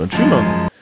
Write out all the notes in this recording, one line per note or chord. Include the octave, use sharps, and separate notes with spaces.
F#2 F3 G#3 A5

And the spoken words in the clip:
und Schülern